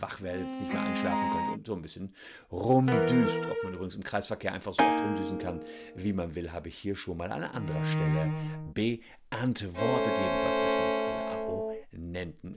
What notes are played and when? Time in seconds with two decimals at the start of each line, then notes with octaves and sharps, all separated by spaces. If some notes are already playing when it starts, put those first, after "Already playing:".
0.25 C4
0.69 G#3
1.11 A#5
2.88 E3 B3 A#4
4.79 A#3 D#4 G#4 G#5
7.57 D#3
9.76 A3 C#4 A4 C5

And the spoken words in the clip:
wach werdet, nicht mehr einschlafen könnt und so ein bisschen rumdüst. Ob man übrigens im Kreisverkehr einfach so oft rumdüsen kann, wie man will, habe ich hier schon mal an anderer Stelle beantwortet. Jedenfalls wissen das alle Abonnenten.